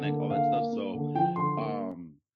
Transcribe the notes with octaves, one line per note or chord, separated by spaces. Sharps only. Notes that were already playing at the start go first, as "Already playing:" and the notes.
Already playing: D3
A#3
D3 F5
A#3
A#3
D3
F3 G5
D3 C6
A#3